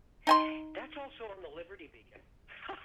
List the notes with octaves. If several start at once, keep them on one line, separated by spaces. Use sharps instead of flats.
D#4 G#5 C6